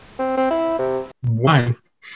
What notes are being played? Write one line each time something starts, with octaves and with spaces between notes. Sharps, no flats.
C4
C4
E4
C3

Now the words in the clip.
wife